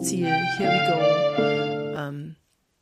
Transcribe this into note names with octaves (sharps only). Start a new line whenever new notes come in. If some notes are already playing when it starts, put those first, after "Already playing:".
Already playing: C2 C3 F3 C4 F4
G5
D3 A3 D4 F5
D5
D3 A3 D4 F5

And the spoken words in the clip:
Ziel, here we go, um,